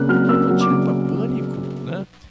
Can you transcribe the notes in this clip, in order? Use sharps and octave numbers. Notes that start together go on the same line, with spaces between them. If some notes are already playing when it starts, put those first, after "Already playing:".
Already playing: C#3 A#3 F#6
F#3 F6
A#3 E6
F#3
D6
C#3